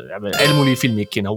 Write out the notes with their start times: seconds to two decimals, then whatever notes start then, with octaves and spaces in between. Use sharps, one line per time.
0.33 F5
0.39 A4
0.45 C5